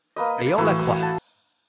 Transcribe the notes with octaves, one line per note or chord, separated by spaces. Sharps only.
A#3 B4 D#5
A2 E3 E4 F#4
F#5 A5